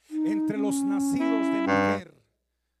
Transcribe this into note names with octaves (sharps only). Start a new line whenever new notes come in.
D#4
C#4
E4
G2